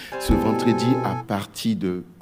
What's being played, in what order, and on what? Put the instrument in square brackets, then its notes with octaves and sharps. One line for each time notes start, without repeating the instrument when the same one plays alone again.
[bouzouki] G3 C4 [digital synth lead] G#5
[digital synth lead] B2 [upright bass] E4 [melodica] A4 G#5